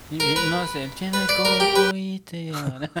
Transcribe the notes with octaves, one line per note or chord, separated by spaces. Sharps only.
A#4
B4
B4
D5
A#4
G4
B4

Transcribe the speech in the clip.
Y bien, no sé, tiene el coco y te...